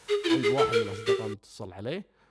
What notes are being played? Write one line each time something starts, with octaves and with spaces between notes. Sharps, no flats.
G#4
F4
E4
G#4
A4
A#4
G4